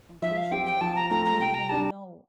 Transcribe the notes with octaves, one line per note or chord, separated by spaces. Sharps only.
F3 E5
F5
C4 G4 G5
G5
F3 A5
A#5
A3 C4 F4 A#5
A#5
C3 G5
A#5
G3 D4 G4 A5